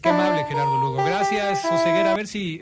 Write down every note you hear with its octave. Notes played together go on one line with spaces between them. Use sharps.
E4
D4
A#4
G4
G4
G4
E4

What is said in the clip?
Qué amable, Gerardo Lugo. Gracias, Oseguera. A ver si.